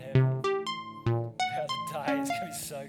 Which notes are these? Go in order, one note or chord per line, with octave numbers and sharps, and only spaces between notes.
C3
G4
C6
A#2
F#5
C6
C#4
F5